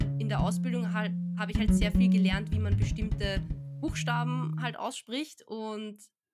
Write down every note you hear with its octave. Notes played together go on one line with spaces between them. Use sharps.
C#3
F3
G#3
F#3
F3
F#3
D#3
F#2
G#2
C#3
D#3
F3
C#3
C#3
D#3
C#3
D#3